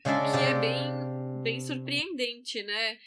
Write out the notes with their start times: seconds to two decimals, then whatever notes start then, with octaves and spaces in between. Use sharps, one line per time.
0.05 C#3 G#3 D4 D5 E5 A5
0.33 C3 G4 D5 F5